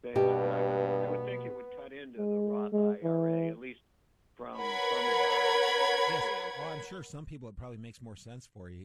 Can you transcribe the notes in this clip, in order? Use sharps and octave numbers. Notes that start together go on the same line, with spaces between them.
G2 B2 A#3 B3 G4
G#3
G#3
E3
A#4 B4 C#5 F#5 B5 G#6